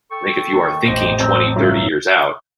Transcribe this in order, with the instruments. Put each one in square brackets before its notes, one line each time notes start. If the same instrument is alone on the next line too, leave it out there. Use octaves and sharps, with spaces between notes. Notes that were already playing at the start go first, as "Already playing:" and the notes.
[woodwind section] A4 G5 C#6
[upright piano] D#2
[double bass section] A1 [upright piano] F2 D#5 A#6 [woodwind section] C3 C5
[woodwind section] F3 F#3 [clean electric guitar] C4
[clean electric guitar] G2 C#3 F#3 [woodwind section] D#4 A4 [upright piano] F4 C#5 E5